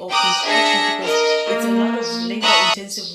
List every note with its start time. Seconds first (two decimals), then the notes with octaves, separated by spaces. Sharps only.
0.10 G5 A#5 D6 D#6 F#6
0.44 D4 G#4 E5 A#6 C#7
1.02 A#4 D#5
1.49 A#3
2.41 E5 A5 A#5 C#6 D#6 F#6